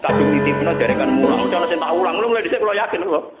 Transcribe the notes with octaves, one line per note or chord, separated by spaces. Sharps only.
F#1 G#3 B4 A6
G3 D#4
B3 D4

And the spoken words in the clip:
Kadung nitipno jarekan mulang. Mesti ana sing ulang. Lho mulai dhisik kula yakin lho.